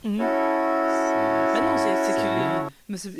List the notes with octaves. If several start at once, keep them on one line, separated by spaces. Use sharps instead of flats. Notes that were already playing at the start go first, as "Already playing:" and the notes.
C#4 E4 F#4 A4 C#5